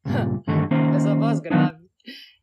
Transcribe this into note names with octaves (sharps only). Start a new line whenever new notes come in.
C#2 G2 A#2
G2 D3 D#3 A3
D#3 A#3 C#4 C5
D#3 F#3 B3 D4 D#4